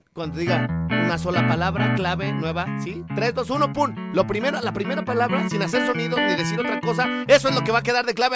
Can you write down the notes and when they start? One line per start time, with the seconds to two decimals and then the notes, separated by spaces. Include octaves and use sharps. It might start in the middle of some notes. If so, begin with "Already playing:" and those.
0.24 E2
0.47 B2 A3 D4
0.69 E2
0.90 B2 A3 D4
1.12 E2
1.34 B2 A3 D4
1.56 E2
1.78 B2 A3 D4
2.00 E2
2.22 C#3 G#3
2.44 E2
2.66 C#3 G#3
2.88 E2
3.10 C#3 G#3
3.31 E2
3.54 C#3 G#3
3.76 A2
3.97 F#3 A3
4.19 A2
4.41 F#3 A3
4.63 A2
4.84 F#3 A3
5.07 A2
5.29 F#3 A3
5.51 E3
5.73 B3 D4
5.95 E3
6.16 B3 D4
6.38 E3
6.60 B3 D4
6.83 E3
7.04 B3 D4
7.26 C#2
7.48 C#3 E3 A3 E4
7.70 C#2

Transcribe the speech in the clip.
Cuando diga una sola palabra, clave, nueva, ¿sí? 3, 2, 1, pum. Lo primero, la primera palabra, sin hacer sonidos ni decir otra cosa, eso es lo que va a quedar de clave.